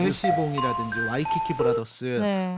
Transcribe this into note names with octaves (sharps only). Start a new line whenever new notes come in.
F5
C6
G6
A5
A#4